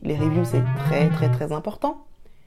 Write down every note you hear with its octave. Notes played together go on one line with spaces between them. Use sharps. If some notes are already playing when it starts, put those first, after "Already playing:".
A2
A#2
B2
C3
C#3
D#3
E3
D#3
B2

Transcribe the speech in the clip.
les reviews c'est très très très important,